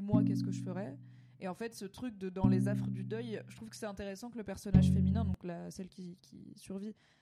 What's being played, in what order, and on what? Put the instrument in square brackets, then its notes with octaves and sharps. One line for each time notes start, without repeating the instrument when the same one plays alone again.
[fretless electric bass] B2 F#3 A#3 C#4
B2 G3 C4
F2 C#3 F#3